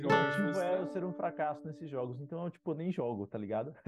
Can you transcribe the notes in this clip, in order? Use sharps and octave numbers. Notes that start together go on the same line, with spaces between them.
D4 A4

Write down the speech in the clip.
que eu vou me é eu frustrar. ser um fracasso nesses jogos, então eu tipo nem jogo, tá ligado?